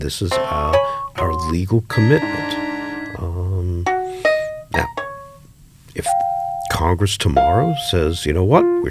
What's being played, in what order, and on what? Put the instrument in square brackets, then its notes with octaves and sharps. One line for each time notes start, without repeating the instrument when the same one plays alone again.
[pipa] A3 C4 [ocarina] C5
[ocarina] C#6
[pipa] C#5 G#5 B5
[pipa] F#3 [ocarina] C6
[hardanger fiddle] D4 A#5 [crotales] G#6 B6
[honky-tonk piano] G#2
[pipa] F#4
D#5
A#5
C#5
[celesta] F5 G5
[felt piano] F5
F4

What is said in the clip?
this is our, our legal commitment. Um, now, if Congress tomorrow says, you know what, we're